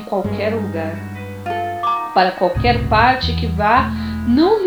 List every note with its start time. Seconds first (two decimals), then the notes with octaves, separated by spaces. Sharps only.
0.24 G2 G#3
1.46 F4 A4
1.83 A#5 D6
2.55 G1 C#2 A2 C3
3.23 E2
3.77 E1 A3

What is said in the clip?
qualquer lugar. Para qualquer parte que vá, não